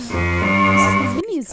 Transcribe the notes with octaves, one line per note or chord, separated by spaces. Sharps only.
F2
G2